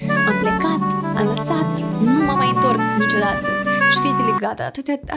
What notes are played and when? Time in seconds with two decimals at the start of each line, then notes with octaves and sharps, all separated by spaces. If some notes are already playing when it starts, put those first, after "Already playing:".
Already playing: D3 F#3 A3 C#4
0.09 D5
0.16 C#5
0.29 B4
0.44 A4
0.59 D3 G3 D4 F#4
0.81 F#4
1.03 E4
1.14 A3
1.24 B3
1.36 A3
1.46 C#3 E3 G3 A3 D4
1.81 A3
1.91 B3
2.06 A4
2.19 G4
2.34 B2 F#3 A3 D4 F#4
2.56 F#4
2.78 A4
2.99 C#5
3.21 C#3 G3 B3 D5
3.44 D5
3.66 D5
3.80 C#5
3.95 F#4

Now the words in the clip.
Am plecat, am lăsat, nu mă mai întorc niciodată. Și fetele gata, atâtea,